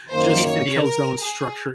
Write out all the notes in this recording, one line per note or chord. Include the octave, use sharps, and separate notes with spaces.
F#2 D#3 A#3 C5
C#5
A#4
G#4